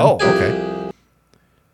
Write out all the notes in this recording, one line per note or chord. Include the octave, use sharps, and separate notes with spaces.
C2 F2 G4 G#4 G#5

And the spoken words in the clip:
Oh, okay.